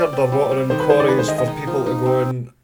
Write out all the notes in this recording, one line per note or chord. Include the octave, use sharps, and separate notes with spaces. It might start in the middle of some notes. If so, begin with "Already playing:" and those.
Already playing: D5
C4
G3
G3
D#3 C5
B4
G#3 C5
D5
G#3 B4
C5
D#3 D#5
D#5
D#4
F3
D#4
C4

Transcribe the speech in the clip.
underwater in quarries for people to go and